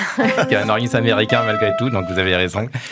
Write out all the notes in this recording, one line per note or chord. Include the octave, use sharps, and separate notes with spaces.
C4
E5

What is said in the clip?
qui est un organisme américain malgré tout, donc vous avez raison,